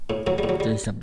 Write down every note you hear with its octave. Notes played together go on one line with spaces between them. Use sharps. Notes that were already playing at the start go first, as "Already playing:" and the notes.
A2
A2 F#3
G3
A2
F#3
G3